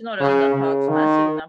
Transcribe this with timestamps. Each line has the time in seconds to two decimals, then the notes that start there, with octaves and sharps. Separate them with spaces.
0.20 C#3
0.54 C#3
0.88 D#3